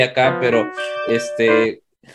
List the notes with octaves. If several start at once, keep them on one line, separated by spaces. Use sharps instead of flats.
F3 B3 F4
D#4 F#4
D5 D6 G6 E7
D#4 F4 B4 C5 D5